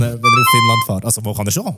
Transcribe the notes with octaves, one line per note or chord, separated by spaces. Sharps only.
D6
E6
C6